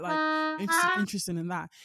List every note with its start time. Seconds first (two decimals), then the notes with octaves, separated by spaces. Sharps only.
0.08 D#4
0.68 E4
0.78 F4
0.88 F#4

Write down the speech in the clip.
like interested interested in that